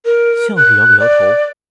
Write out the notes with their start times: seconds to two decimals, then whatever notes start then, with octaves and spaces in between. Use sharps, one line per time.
0.05 A#4
0.57 F#6
1.00 D5